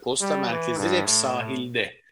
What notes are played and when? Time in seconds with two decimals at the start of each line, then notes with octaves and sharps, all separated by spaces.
0.21 G3
0.49 E3
0.77 G2
1.05 A2